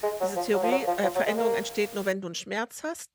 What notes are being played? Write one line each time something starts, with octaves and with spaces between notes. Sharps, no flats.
G#3
F#3
F3
F#3
F3
F#3
F3
F3
F#3
G#3
A#3